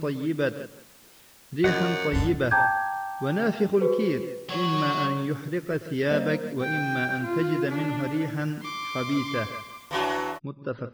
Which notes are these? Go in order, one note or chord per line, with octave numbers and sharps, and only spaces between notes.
F#2 F3 C#5 D#5 F#5
F#2 A2 D3
G5 A5 A#5 D6 G6 G#6
F#4 G#4 B4 C5
F#3 C#5
G3 A#3 C5 D#5
G5
F4
D4
C6 D6
E2 F#3 D4